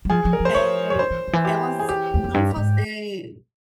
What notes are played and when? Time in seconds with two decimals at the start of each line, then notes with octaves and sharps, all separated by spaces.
0.05 G3
0.10 F3 G#4
0.25 F3
0.33 A#4
0.40 F3
0.45 C5
0.55 F3 C#5
0.90 C#5
0.99 C5
1.10 E3
1.28 C#3
1.33 E3
1.45 G4
1.79 G#4
1.89 G4
2.14 E2
2.24 F2
2.34 G2
2.56 G#2